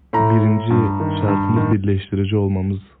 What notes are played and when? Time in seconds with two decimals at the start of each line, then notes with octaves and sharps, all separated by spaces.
0.13 A2 A#5
0.70 G2
1.00 D#3
1.28 G2
1.56 D#3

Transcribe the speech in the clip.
birinci şartımız birleştirici olmamız